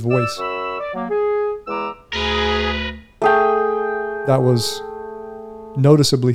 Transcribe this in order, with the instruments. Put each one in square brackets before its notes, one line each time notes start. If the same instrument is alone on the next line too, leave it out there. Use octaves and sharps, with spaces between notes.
[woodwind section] D5 E6
F#2 B5 C#6 E6
D5
F#3 A#3
G#4
E2 G#3 E4 A#5 D6 E6
[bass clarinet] D2 [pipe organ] G#4 [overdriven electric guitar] A#4 B4
[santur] A3 G#4 G5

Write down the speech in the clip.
voice. That was noticeably